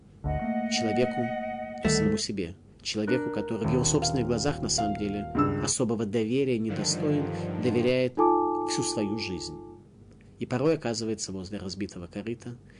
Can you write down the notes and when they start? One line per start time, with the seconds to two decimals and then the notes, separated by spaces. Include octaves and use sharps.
0.24 G#1 D2 D3 D#5 F#5
0.41 A3 A#3
1.85 D2 D#3 G3 A3
3.07 D4 A#4 F#6
3.64 D#1 D#7
4.02 F5
4.78 F5
5.35 C#2 G2 E6
6.68 G2 D3 D#3 F3
8.17 D#4 F4 A4 G#5 A5 D6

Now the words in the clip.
человеку, то есть самому себе, человеку, который в его собственных глазах на самом деле особого доверия недостоин, доверяет всю свою жизнь. И порой оказывается возле разбитого корыта,